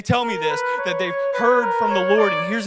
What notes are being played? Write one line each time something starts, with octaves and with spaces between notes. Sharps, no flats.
A#4
B4
C#5
C#5
B4
A#4
C#5
D5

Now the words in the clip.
tell me this, that they've heard from the Lord. And here's